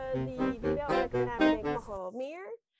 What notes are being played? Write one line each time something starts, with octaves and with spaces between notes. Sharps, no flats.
C3
D#3 G3 C4
D#2
D#3 G3 C4 F4
B2
G3 C4 D#4
D3